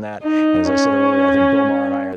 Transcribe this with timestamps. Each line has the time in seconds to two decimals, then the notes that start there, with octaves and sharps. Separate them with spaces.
0.23 D#4
0.69 C#4